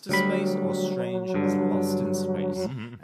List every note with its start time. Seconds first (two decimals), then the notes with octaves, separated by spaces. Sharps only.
0.09 D2 F#3 G3 B5
1.34 G2 D3